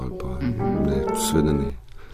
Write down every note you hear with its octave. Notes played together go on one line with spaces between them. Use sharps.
F#3
F#3
A#2 G3 G4
G#3 G#4
A#2
A#3 A#4
F#3 A3 A4
F#3
G#4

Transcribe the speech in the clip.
ali pa uh -huh. ne, sveda ne.